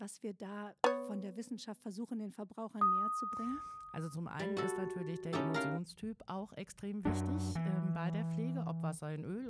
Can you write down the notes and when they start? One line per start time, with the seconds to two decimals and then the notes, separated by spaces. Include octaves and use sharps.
0.84 B3 C#5
2.81 D#6
4.39 G3
4.57 F#4 A4
5.33 C#4 D#4 E4 G4 A4
5.54 A#4 F5 G5
7.05 F#2 F#3 D4
7.55 E3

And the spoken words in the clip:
was wir da von der Wissenschaft versuchen, den Verbrauchern näher zu bringen? Also zum einen ist natürlich der Emulsionstyp auch extrem wichtig ähm, bei der Pflege, ob Wasser in Öl